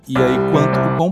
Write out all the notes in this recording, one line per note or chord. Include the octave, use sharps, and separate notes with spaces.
C2
G3
C3
C2